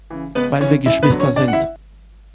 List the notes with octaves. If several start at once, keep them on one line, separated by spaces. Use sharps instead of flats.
C#3 E3
C#2 B3 B4
C#3 E3 C#4 C#5
F#2 E4 E5
B3 B4
D3 F#3
C#4 C#5
F#2 D4 D5
F#5
E4 E5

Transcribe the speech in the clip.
weil wir Geschwister sind.